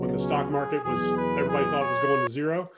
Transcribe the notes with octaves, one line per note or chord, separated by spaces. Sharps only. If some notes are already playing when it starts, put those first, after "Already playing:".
Already playing: C#2 B2 F#3
C#4
G#4
E2 B2 F#3 G#4
B4
G#4
C#5